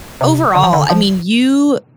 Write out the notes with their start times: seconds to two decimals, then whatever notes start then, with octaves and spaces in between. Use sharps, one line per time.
0.21 C3
0.55 D3
0.63 F3
0.73 D3
0.90 F3